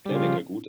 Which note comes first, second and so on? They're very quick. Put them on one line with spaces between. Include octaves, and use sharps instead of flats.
G3 C#3 F4 F3